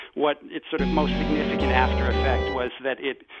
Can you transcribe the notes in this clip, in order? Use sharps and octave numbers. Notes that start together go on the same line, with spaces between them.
F#1 D#2 F#3 B3 G#5
F#2 A2 G3 A#3
D2 G#3 C5 G#5 B5
A#1 G4 B4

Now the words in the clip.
What its sort of most significant after effect was that it